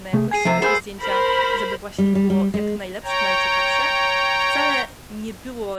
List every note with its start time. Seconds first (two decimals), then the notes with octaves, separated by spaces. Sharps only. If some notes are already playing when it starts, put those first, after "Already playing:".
0.13 C3 A3 G#4
0.31 G#4 G#5 G#6 C7 D#7
0.45 C3 F3 A3 D4 C5
0.62 B3 G#4 A#4 C5 G#5 E6 G6 C7
1.02 A#4 C5 B5
1.98 G3
2.15 G3
2.30 G3
2.54 G#3
3.04 C#5 G5 A#5